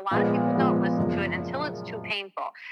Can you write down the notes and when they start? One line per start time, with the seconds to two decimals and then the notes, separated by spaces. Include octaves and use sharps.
0.11 A#2 F3 G#3 B3
0.55 A#2 F3 G#3 B3
0.98 F#1 F#2 C#3 F3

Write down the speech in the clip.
lot of people don't listen to it until it's too painful.